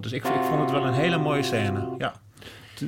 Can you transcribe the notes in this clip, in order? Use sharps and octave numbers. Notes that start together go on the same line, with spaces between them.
C3 F4 F#4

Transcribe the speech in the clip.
Dus ik, ik vond het wel een hele mooie scène. Ja.